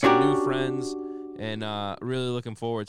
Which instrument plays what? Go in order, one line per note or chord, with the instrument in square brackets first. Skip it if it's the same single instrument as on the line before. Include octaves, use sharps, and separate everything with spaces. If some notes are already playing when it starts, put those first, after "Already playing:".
[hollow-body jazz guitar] C#4 D4 F#4 G4 A#4